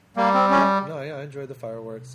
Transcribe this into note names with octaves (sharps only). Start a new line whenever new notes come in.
G3 A#3
C4
C#4